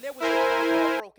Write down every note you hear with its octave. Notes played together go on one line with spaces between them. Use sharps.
E4 A#4 C5 G#5